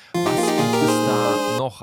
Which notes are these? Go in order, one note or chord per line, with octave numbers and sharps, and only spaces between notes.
F3 F4
D#4 G4
A#3 F4
G#4
D#4 G4
A#2 F4 G#4
G4 A#4
D#4
G#4 C5
G#3
D4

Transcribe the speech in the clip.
Was gibt es da noch?